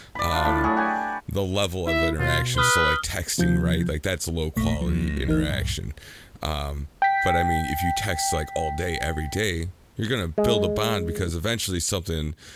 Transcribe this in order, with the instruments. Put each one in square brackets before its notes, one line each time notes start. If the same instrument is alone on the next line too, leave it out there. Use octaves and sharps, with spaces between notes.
[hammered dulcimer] D5 B5
D4 F4
A2 A5 B5
F#3 G#4
F#4 G4 G#5
[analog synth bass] E4 [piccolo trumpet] E5
[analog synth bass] B2 [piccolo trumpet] F4
[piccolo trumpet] B4 [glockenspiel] D#6 F6 G7
[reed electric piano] C3 F3 G6
[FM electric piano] A1 A#2 A3 C#6 A#6 B6
F3
A#6
G1 E3 D#4 A#4 F6
C2 F#2 A2
G5 B6
[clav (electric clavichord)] G#3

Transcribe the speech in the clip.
Um, the level of interaction. So like texting, right? Like that's a low quality interaction. Um, but I mean, if you text like all day, every day, you're gonna build a bond because eventually something